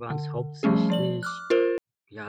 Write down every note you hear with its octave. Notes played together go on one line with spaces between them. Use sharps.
D3
F3 G3 A3 C#4 G#4
F3 D5 F#7
D6 F6 F#6
F4 A#4 C5